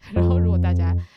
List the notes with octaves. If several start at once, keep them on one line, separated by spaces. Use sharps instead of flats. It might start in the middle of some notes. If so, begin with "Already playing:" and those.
F2